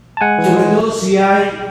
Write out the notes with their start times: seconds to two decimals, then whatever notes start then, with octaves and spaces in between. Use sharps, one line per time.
0.17 A5
0.21 G#3 F#5 G#5
0.38 E3
0.56 G#3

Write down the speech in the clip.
sobre todo si hay